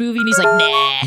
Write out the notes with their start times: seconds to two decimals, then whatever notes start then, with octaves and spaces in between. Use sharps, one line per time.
0.18 F6
0.32 C#5 F6
0.43 G#4 E5 A5 F6
0.73 C#6